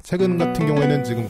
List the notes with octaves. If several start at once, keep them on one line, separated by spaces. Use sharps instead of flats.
B2 F#3
B3
A3
C#4
B3